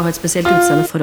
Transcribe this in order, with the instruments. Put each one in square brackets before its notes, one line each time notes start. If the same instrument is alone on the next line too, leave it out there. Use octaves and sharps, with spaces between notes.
[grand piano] F4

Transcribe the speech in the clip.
å ha et spesielt utseende for